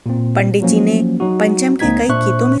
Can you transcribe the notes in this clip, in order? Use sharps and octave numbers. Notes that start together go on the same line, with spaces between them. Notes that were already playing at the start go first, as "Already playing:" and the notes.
A#2 C4
F3 F#3 A#3 C#4
F#3 D#4 F#4
C#2 A#3 C4 D#4 G#6 B6
A#2 D4 C5 E5 C#6 F#6